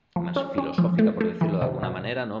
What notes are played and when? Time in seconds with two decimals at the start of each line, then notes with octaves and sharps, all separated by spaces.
0.16 F3
0.36 C#4
0.58 C#4
0.78 F3
0.99 A3
1.21 A3
1.41 E3
1.62 C3
1.83 B2